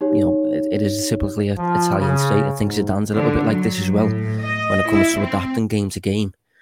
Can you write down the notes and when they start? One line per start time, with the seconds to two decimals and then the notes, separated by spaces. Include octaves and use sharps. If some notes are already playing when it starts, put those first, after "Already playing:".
0.01 D#4 G4 C#5
1.58 F3
1.99 C#3
2.60 G#2
3.14 D3
3.51 F#3
3.94 A2
4.43 D#5
4.89 E4
5.20 C4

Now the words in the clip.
You know, it, it is typically an Italian state. I think Zidane's a little bit like this as well when it comes to adapting game to game.